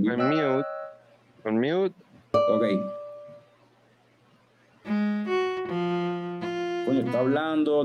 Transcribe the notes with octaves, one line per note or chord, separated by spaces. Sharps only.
C#5 D#5 G5 E6 F#6
D5
G#3
F#4
F3
F4
B3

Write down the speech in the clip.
fue en mute. En mute. Ok. Coño, está hablando,